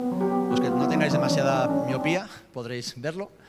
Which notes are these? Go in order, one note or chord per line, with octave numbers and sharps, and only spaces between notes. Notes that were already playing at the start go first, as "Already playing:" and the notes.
Already playing: B3
F#3
G4
B3
B3 F#4
F4
B3
E4
F#3 D#4
E3 D4
E3 C#4
C#4
E3 D4
E3 C#4
C4
D4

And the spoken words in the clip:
Los que no tengáis demasiada miopía podréis verlo,